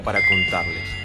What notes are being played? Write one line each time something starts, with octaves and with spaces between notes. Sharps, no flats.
C7
B6
F7